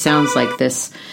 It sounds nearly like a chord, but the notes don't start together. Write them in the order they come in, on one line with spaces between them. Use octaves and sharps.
B4 B5 D6